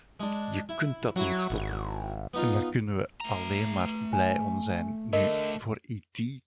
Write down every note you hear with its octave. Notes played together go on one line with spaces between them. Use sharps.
G#3 D4
E4
F#3 E4 F#4 F#5
G#1
B3 D#4 F4
A3 A#5
G#5
D3 A3 A#4 D#5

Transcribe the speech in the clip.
Je kunt dat niet stoppen. En daar kunnen we alleen maar blij om zijn. Nu, voor E.T.